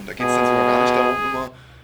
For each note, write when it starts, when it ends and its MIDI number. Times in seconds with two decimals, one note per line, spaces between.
0.21 1.10 47
0.21 1.43 68